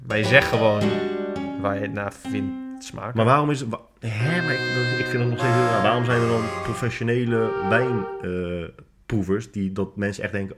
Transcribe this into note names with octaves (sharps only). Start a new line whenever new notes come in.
C#5
E4 G4 B4 C#5 G5
D5 D#5
G3 G#3 D4 F#4
C#4
C4
B2 D#4 F#4 C5
F3 A#3 A4 C#5 F5 C6
F#2 F3 G4 G#4 C#5 D#5 C6
F3
G4 A#4